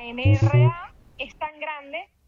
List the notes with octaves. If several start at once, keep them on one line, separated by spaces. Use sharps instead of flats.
G2
G#2
A2
B2